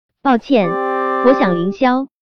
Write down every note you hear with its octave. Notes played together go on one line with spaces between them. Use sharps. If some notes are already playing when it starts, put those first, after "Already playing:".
C4 G4 D5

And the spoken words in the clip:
抱歉，我想凌霄